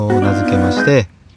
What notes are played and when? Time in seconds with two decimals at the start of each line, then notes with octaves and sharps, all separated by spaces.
0.10 B3 F#4
0.22 B3 D4 D#4 F4
0.43 B3
0.77 G#3 D#5 G6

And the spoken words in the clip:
名付けまして、